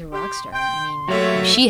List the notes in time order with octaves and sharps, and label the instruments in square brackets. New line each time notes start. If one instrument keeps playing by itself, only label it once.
[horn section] G4 [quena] C6
[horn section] G5 [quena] C6
[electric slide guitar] F#3 [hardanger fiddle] A3 E5 [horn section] A#3 G4 C#5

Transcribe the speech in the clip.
a rock star. I mean, she